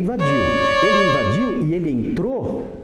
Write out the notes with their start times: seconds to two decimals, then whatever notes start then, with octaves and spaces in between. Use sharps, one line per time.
0.20 C#5 D5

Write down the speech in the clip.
invadiu. Ele invadiu e ele entrou